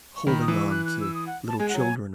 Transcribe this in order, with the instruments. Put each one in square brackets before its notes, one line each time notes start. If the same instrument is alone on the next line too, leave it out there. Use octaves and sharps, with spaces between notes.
[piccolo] C#6
[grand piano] D#3 [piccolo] B5
[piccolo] D#6
[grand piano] E3
[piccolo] E6
E6
F#6
F#6
E6
D#6
F#5
A5
[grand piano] G#3 [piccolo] G#5
[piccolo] F#5
[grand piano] F#3 [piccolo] G#5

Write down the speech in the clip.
holding on to little children